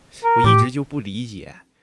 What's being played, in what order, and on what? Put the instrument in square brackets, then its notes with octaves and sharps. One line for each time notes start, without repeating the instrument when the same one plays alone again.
[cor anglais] A#4
[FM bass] A2 [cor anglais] G4